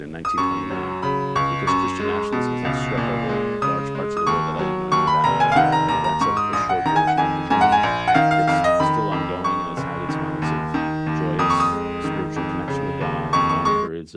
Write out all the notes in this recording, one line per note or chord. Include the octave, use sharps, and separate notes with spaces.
D#6
F#2 C#6
F#3
C#3 B5
C#2 C#6
F#2 C#6
G#3
B2
C#2
A#2
G#3
C#3 D#6
G#3
D#6
D#2 C#6
F#3
D#2 C#6
B5
F1 A#5
G#5
F5
D#3 F#5
A#5
D#2 A#5
A#5
G#2 C#6
D#6
A#1 D#6
F#5
D#3 A#5
G#5
F#5
F2 G#5
G#2 G#5
F#5
G#5
A#1
F#5
D#3 F5
F5
F2 F5
D#5
D#3 B5
F2
F2 C#6
F#1
D#3
D#2
D#3
D#2
F2 D#6
C#6
D#6
G#3
D#3
F2
C#3
D#2
F2 C#6
C#6
G#3 C#6